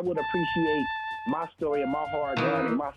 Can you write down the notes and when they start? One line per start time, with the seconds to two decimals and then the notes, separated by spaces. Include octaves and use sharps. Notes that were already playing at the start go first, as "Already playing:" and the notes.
0.16 A5
1.69 F5
2.37 D#3 E3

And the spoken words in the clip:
would appreciate my story and my hard grind and my